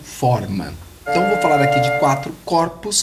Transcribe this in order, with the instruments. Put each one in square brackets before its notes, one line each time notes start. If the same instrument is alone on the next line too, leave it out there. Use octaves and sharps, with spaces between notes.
[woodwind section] D3 F5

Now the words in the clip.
forma. Então vou falar aqui de quatro corpos